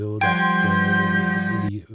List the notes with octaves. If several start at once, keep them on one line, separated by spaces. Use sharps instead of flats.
F3 G3 F#5 G5 C6 G6 G#6